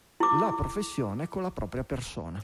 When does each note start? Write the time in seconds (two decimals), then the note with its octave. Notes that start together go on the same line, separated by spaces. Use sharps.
0.20 E4 D6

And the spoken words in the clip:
la professione con la propria persona.